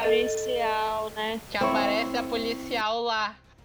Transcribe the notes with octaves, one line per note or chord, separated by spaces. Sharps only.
A4 D#5
C4 E4 C#5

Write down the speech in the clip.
policial, né? que aparece a policial lá.